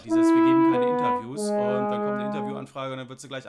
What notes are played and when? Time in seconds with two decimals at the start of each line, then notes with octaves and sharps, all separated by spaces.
0.11 E4
0.73 B3
1.37 G#3